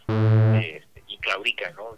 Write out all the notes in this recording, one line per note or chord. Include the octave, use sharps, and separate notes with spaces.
A2